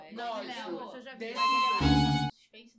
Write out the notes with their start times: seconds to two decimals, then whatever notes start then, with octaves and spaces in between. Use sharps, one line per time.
1.35 C6 E6
1.81 D2 C#3 A#3 F#5 G#5